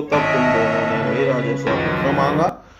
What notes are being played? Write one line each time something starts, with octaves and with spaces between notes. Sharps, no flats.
G#1 C#5 D#5 E5 A5 D7
C#3 B4
C#2 F#2 D#3 F3 F#3